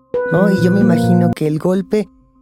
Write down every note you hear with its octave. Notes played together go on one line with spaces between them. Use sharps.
B4
F3
A#2
A#3
A#2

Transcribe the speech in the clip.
¿No? Y yo me imagino que el golpe,